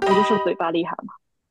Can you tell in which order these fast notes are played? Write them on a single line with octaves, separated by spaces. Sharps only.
G4 D#5 B5